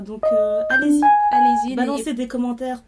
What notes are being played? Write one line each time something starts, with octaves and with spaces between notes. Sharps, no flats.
D#5
G6
D4
G#5
G#5